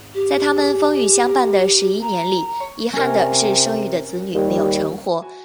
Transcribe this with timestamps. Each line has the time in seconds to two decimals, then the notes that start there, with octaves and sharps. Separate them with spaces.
0.15 G4
2.01 A#5
2.93 C3 C#4 A#4
4.34 D#2 G3